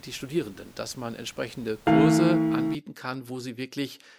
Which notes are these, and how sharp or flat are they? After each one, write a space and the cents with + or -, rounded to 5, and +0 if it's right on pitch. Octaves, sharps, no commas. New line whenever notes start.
E3 -45 A3 +30 F5 +0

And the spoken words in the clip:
die Studierenden, dass man entsprechende Kurse anbieten kann, wo sie wirklich